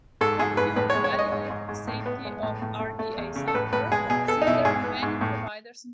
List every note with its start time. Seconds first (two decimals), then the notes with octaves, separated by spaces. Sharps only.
0.21 G#2 A4
0.39 G#2 G#4
0.57 G#2 B4
0.76 A2 B4
0.90 C#5
0.95 G#3
1.04 C#5
1.13 G#3
1.19 D#5
1.32 G#2
1.50 G#2
1.69 G#2
1.87 A2
2.06 B3
2.25 G#3
2.43 A2
2.62 A2
2.80 A3
2.99 A3
3.18 E2
3.36 C#3
3.48 A4
3.54 A2 B4
3.73 A2 B4
3.92 G#3 G#4
4.10 B2 G#4
4.28 B3 A4
4.42 D#4
4.47 B2 E4
4.65 G#2 G#4
4.84 B3
5.02 G#2
5.21 A2